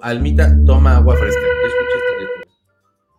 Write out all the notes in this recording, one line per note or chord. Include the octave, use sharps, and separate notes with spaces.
D2
B4